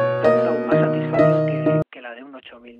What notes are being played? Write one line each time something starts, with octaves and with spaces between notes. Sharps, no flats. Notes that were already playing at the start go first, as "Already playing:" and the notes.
Already playing: B2 C#5
A#3 D#5
D#3 D#5
E5
D#3 D#5
D#3 D#5